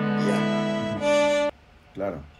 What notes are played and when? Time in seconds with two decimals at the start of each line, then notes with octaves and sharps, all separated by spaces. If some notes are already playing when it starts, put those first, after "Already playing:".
Already playing: D3 G#3 B3
0.21 E4 E5
0.99 D4 D5